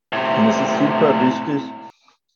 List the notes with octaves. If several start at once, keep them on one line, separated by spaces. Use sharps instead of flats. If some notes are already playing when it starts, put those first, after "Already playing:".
A2 C3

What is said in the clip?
Und es ist super wichtig,